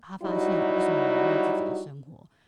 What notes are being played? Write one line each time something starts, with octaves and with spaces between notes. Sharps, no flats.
F#3 G3 D#4 E4 F#4 G4